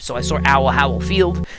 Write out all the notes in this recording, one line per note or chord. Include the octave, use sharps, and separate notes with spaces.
D#2 D3 F3 F#4